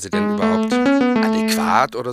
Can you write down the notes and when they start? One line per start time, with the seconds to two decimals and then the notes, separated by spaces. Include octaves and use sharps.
0.13 G#3
0.42 A3
0.72 B3
0.86 C#4
1.01 B3
1.16 A3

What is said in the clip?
Sie denn überhaupt adäquat oder